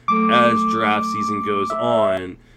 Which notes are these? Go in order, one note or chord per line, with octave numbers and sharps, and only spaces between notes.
F#3 A3 A4 D6
E5